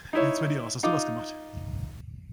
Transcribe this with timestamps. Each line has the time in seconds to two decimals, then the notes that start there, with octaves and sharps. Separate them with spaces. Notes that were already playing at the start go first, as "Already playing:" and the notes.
0.13 D#4 E4 C#5
0.83 D#4 F4 D6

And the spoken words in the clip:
wie sieht's bei dir aus? Hast du was gemacht?